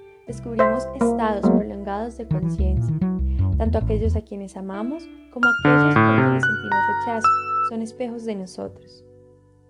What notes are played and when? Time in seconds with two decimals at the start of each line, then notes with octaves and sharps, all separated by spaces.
0.59 C5 E5
1.01 A#3
1.43 F#3 G#3 A#3 B3
2.31 D#3
2.42 E3
2.58 C#2
2.77 A#2
2.88 D#3
3.01 F#3
3.19 C2
3.39 F#2
3.52 C#2
3.65 E2
3.81 A1
4.05 E2
5.43 F6
5.65 D3
5.96 A2
6.18 C3
6.43 F#6
6.72 A#5
7.24 E6